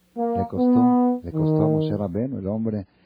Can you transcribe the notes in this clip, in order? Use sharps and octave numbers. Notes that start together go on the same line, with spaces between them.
A#3
B3
D#3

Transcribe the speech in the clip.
le costó, le costó a Moshe Rabbeinu, el hombre